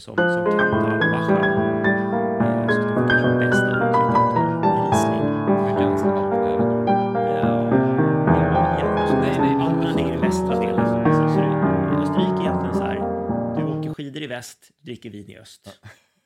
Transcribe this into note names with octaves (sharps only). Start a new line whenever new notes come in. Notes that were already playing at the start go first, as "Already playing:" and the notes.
F3 F#6
G#3
G6
A2
E3 G#6
G3
G#6
A2
G3 A6
A#3
A#2
G#3 G#6
B2
G6
B2
G3 F#6
F6
A#3
B5
A#2
B5
E3 A#5
G3 A5
A2 G#5
D3
G3
G2
G3
A#3
A#2
G3 G5
A#3
A#2
C3
D#3
E2
F3 G5
G#3
G#5
C3
C#3 A5
E3
E2
F#3
A#3
A#2
D#3
G3
F#2
D3
F#3
F2
G3
A#3
A#2
D#3